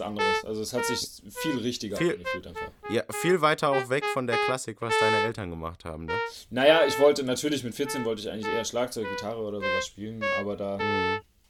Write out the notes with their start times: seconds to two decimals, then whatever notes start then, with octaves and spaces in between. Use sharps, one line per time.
0.19 A4
0.78 A#4
1.36 B4
1.96 C5
2.26 C5
2.56 A4
2.84 G#4
3.13 G#4
3.73 G4
4.03 G#4
4.32 G#4
4.90 A4
6.09 A#4
6.68 A4
7.86 A4
8.44 A4
9.03 B4
9.62 C5
10.22 C#5
10.80 A4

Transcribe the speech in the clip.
anderes. Also es hat sich viel richtiger viel, angefühlt einfach. Ja, viel weiter auch weg von der Klassik, was deine Eltern gemacht haben, ne? Naja, ich wollte natürlich mit 14 wollte ich eigentlich eher Schlagzeug, Gitarre oder sowas spielen, aber da mhm